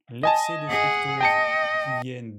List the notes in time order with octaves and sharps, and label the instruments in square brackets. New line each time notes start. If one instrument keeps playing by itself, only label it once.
[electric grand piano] D#5 G#5 A5
[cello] G#4 F#5
[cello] D#5 [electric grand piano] G5 A5 C#7